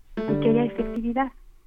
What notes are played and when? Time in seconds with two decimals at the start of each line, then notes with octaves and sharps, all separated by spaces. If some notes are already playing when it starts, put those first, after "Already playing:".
0.17 A3
0.28 D3 G3
0.78 A3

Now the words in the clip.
y que haya efectividad.